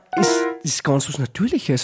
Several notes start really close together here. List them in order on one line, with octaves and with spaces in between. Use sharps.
F#5 F4 A#4 E4